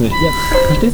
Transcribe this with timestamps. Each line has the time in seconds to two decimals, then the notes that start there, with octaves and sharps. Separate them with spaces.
0.11 B5
0.51 D#4 C5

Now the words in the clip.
nicht. Ja, verstehst